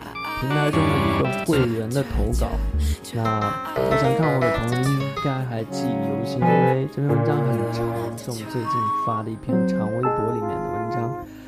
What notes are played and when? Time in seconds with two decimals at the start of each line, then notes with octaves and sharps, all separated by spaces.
0.15 D6
0.50 D4 F#4
0.73 E2 G2 C#4 D4
1.24 G3 E5
1.53 D2 C3 F6
2.13 A#1
2.32 A#1
2.52 G#1
2.73 D2
3.25 C4
3.42 C4
3.76 C2
3.91 A3
4.04 A#3
4.23 B2
4.42 E3
4.54 D4
4.72 F#4
4.86 D5
5.00 C#5
5.17 G#4
5.69 C#3 F#3 C#4
6.42 B2 D3 F3 G3 A4 B4 G#5
7.09 A#2
8.65 C#6
9.49 F#3 C4 C5
10.03 G#3 G#4 A5 E6
10.40 F4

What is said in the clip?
平台中的一个会员的投稿。那我想看我的朋友应该还记忆犹新，因为这篇文章很长，是我们最近发的一篇长微博里面的文章。